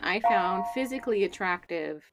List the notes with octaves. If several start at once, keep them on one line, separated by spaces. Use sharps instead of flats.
F5 A#5 C#6